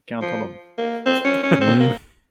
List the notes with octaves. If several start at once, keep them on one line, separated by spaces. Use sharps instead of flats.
F3
A#3
C4
C#4
C#4
C4
A#3